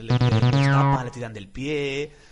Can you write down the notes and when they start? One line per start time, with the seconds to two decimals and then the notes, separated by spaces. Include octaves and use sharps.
0.10 B2
0.21 B2
0.31 A2
0.42 B2
0.53 C#3